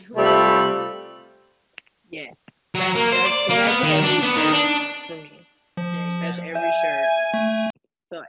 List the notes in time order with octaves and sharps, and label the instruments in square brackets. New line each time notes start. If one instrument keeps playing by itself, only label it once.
[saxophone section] C3 G3 A3 C4 F4
[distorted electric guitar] F#3
A#3
C5
D5
A#3
B3
D#3
D4
B3
D#3
D4
[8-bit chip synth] F3
[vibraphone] E5 [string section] G#5 [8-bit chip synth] G6
[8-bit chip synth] A3